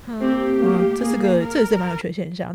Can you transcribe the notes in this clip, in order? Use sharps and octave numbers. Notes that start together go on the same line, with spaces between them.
C4 G4
A#3
A#3 G#4
A#4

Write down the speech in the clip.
嗯嗯，这是个这也是蛮有趣的现象。